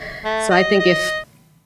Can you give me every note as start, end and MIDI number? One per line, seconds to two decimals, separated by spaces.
0.24 0.49 57
0.51 0.75 75
0.80 1.19 75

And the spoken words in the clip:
so i think if